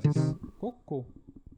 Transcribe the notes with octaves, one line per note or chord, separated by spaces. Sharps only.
D3
C3 D#3